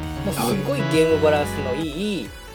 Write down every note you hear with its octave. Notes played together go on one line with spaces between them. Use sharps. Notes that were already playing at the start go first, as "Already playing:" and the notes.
Already playing: D#2
C#3
C#3
E3 B4
F#2
G#3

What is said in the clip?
もうすごいゲームバランスのいい